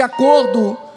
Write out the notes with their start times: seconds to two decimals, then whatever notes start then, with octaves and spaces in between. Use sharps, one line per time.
0.13 A#5
0.23 B4
0.34 C5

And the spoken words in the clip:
acordo